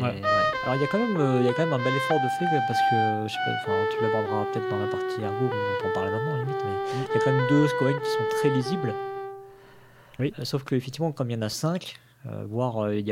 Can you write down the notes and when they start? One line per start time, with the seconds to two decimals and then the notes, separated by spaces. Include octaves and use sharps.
0.25 D#5
0.56 C5
1.18 G4
1.49 B4
1.80 C5
2.11 G5
2.42 G5
2.73 G5
3.35 F#5
3.67 A4
3.97 A4
4.28 G4
4.59 F#4
5.22 G4
5.52 B4
5.84 A4
6.46 G4
7.08 A4
7.39 B4
8.01 A4
8.63 G4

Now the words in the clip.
Ouais. ouais. Alors il y a quand même, euh, il y a quand même un bel effort de fait parce que je sais pas, enfin, tu l'aborderas peut-être dans la partie ergo, mais on peut en parler maintenant limite. Mais il Mm. y a quand même deux scorings qui sont très lisibles. Oui. Euh, sauf que effectivement, comme il y en a cinq, euh, voire euh, il y